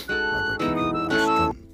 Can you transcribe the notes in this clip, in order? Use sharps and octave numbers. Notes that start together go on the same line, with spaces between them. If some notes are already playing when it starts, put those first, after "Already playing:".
G#3 D#4 F#4 A4 F#6
E3 G#3 B3 D#4 E6
D#6
E6
A3 C#4 E4 A4 F#6
E6